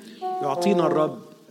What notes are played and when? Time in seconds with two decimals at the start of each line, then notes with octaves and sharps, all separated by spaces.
0.22 F#4
0.56 F3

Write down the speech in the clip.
يعطينا الرب